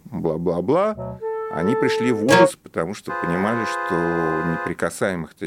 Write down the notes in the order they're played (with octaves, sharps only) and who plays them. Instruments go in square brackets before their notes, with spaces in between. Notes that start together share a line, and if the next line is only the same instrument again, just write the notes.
[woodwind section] D2 B2 F#3
A4
[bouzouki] F#3 A#3 C#4
[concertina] F4 G#4 B4 C5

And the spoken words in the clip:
бла-бла-бла, они пришли в ужас, потому что понимали, что неприкасаемых-то